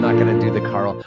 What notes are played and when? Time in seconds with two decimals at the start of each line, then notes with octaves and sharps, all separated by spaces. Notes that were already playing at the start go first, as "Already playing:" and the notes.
Already playing: A#2 F3 A#3 D4 F4 A4
0.43 C5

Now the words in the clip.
not going to do the carl